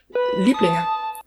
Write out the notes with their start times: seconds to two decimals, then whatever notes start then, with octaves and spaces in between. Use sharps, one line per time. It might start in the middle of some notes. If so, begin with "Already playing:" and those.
0.15 B4 B5
0.54 A5 D#6